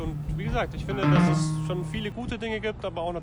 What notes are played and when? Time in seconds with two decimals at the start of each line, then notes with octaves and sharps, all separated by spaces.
0.03 D3
0.28 D#3
0.47 A#2
0.52 C3
0.77 D3
0.90 C3
1.03 D3
1.15 F3
1.27 D#3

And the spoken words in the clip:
Und wie gesagt, ich finde, dass es schon viele gute Dinge gibt, aber auch noch